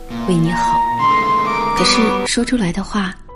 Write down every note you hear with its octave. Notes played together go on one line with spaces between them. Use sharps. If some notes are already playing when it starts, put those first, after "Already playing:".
A#2
A#5
D3 G#3 A3 C6
A#4 D6
F#3 G3 B3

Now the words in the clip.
为你好，可是说出来的话